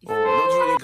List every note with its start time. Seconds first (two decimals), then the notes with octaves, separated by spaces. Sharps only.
0.09 A4
0.25 C5
0.48 C5
0.60 B4